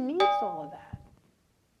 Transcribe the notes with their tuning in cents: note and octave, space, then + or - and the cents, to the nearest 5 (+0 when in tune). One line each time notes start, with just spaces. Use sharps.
D5 +0 G#5 -35 D#6 +0